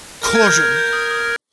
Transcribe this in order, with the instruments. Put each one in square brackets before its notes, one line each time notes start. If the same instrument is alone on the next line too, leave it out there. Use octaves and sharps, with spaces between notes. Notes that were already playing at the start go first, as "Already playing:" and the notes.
[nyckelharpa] A#4 [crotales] F6
[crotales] G#6
G6
G#6
G6
D#6
D#6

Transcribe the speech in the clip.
kåren.